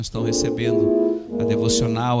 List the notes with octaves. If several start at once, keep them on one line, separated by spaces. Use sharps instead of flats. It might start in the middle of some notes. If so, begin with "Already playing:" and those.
A#2 F3 C4 D4 G#4 A4
A3 B3 E4 F4 G#4
E2 G#3 A#3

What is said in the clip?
estão recebendo a devocional,